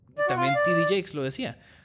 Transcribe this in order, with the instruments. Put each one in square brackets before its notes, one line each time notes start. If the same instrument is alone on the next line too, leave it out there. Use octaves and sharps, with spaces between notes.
[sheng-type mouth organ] D5
F#4
F4
F5
D5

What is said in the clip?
y también T.D. Jakes lo decía,